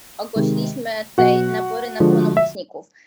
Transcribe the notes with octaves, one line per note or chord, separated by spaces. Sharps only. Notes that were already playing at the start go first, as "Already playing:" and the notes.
C3 D#3 G#3
B2 F#3 F#4 F#5
D3 F3 G#3
E5